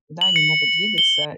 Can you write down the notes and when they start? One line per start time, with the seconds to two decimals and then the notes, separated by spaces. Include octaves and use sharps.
0.21 F#7
0.36 C#7
0.98 G7